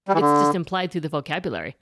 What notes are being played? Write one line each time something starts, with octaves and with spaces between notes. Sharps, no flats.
G3
E3
D3